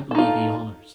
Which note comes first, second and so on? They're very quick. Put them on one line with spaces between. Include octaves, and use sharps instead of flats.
A4 D#4 F4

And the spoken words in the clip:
believe He honours